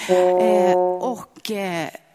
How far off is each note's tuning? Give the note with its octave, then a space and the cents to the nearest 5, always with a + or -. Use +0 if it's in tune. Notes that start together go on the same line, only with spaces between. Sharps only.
F#3 -35